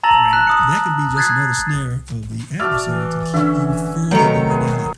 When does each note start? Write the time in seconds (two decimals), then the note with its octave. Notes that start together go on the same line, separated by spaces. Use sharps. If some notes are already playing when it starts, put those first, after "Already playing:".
0.03 A5 A#5 E6 A6 A#6 F#7
0.33 F#6 B6 E7
0.47 D#6 C#7
1.16 D#6 F#6 G#6 A6 B6 C7
2.60 F#4 D5 E5 A5 F6
2.88 E3
3.34 D3 C#4 E5
4.11 D#3 F#3 A3 B3 A4 A#5 C#7
4.50 G#4 B4